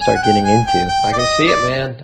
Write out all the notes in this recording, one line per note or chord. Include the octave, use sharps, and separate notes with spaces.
G#5
F#5
G5
G#5
G5
G5
D5
D#5
D5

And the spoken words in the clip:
start getting into. I can see it, man.